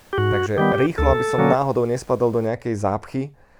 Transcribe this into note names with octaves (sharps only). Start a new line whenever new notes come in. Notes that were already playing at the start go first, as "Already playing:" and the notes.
G4
G#2 F#4
D#3 G3 B3 G4
D2 A4
D3 F#3 A#3 C#4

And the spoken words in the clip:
Takže rýchlo, aby som náhodou nespadol do nejakej zápchy,